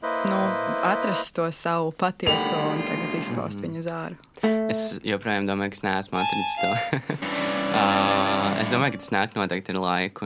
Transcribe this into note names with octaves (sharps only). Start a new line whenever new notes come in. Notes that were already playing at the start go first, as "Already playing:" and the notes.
A#3 E4 B4 C5 D#5
C2 A2 D3 A#3 G4 F#5 B5 F7
F4
A3
G#5 A5
F5
G2 E3 C#4 D5